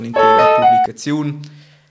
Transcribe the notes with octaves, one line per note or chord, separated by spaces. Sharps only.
A4 C#5
D#5
F#5